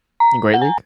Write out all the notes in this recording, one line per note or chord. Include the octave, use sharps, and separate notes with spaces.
A#5
F#5
G#5